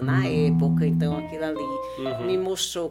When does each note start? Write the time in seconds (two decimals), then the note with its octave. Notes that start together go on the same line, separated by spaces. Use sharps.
0.02 C3
0.29 E2
1.12 D#4
1.56 C5
2.06 E5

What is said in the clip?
na época, então aquilo ali uhum. me mostrou